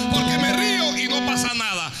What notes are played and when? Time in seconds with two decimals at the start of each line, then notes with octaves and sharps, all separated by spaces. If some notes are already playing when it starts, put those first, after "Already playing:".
Already playing: A3 B3
0.16 D3
0.27 E3
0.38 F#3
0.49 G3
1.07 B3